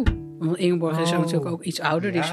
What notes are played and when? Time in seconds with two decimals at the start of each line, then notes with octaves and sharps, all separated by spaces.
0.06 D3 E4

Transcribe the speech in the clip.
Want Ingeborg is Oh. natuurlijk ook iets ouder, die is Ja.